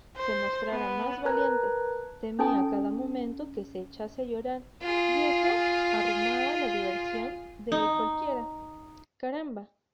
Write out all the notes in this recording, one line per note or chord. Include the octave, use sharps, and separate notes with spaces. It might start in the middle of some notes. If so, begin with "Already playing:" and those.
C5
B3
A#4 B4 A5 A#5 F#6 G#6
C#4 D#4 A4 G#5 A5
F4 G#4
D#4